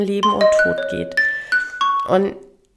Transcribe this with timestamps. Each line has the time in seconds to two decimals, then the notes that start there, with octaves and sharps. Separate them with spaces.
0.23 C6
0.41 D#5
0.59 F#6
0.78 C#5
1.17 A6
1.52 F#6
1.81 C#6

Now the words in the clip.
Leben und Tod geht. Und